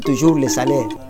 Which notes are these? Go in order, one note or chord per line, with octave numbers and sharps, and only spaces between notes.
G4
E4
D#4
E4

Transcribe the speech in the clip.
toujours le salaire.